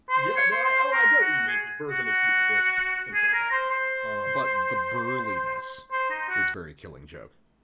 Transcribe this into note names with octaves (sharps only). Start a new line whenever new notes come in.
C5
C#5
C5
C5
C5
A#4
F#4
G#4
F#4
F#4
G#4
G#4
A#4
C5
C5
C5
D#4
F#4